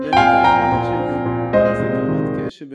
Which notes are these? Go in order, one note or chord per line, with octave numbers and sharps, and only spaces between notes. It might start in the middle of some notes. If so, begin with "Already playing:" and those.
Already playing: C4
G5
A#2 F5 G#5
F3 G5 A#5
A#2
C4
A#2
G#3 C5 D#5
C3
D#3